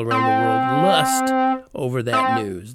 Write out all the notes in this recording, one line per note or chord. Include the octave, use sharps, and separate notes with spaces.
C4
C4